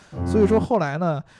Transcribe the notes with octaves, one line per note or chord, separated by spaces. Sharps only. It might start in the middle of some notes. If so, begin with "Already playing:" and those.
F2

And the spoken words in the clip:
嗯所以说后来呢，